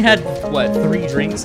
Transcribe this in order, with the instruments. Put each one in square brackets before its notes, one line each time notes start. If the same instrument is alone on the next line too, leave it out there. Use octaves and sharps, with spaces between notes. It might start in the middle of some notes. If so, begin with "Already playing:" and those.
[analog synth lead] A#2 [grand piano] A#4
[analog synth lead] F3 [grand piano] C#5
[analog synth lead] G#3 [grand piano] D#5
[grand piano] C#5
A#4
A#4
C#5
[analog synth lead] G#3 [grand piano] D#4